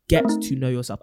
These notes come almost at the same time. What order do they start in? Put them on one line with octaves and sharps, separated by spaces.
A#4 C4 A3 D#4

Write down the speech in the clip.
Get to know yourself.